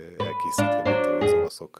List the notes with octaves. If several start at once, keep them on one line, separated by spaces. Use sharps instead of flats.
B4
D4 F4
F#3 D4 C5
F2 G#4